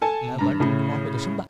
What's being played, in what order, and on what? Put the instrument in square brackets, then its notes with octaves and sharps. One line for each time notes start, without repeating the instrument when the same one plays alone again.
[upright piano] A4 G#5 A5
G2 A#5
A2 C#3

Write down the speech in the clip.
来嗯完成冬奥会的申办？